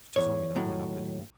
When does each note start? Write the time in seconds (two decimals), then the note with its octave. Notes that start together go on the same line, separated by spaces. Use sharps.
0.16 E2 C#5
0.55 D#2 A2 F#3